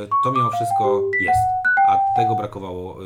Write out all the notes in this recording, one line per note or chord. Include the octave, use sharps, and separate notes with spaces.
C#6
D6
F5
G5
G4
B6
F#5
F#6
G5
F#5